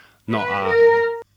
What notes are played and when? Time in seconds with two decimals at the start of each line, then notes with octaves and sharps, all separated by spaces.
0.31 B4
0.65 A#4